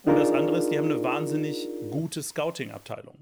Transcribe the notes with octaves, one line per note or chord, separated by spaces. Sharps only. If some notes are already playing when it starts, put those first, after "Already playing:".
D4 D#4 F4 G#4 A#4 D5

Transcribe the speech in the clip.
Und das andere ist, die haben eine wahnsinnig gute Scouting-Abteilung.